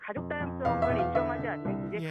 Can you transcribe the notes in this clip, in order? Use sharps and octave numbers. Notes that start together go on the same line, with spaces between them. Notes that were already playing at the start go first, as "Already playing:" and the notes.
F2
F2
E2 F5
E5
E2
F5
D3 E5
D3
C2